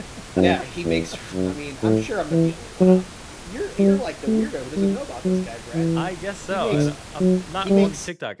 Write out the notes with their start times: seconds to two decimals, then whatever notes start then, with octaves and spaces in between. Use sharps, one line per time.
0.36 F#2
0.85 E2
1.33 F#2
1.83 A2
2.31 E3
2.80 F#3
3.79 G3
4.27 A3
4.76 G3
5.25 F#3
5.74 E3
6.72 D3
7.20 F#3
7.70 G3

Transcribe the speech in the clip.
yeah, he makes. I mean, I'm sure I'm not the only one out. You're you're like the weirdo who doesn't know about this guy, Brad. I guess so. makes- i'm not he on makes- TikTok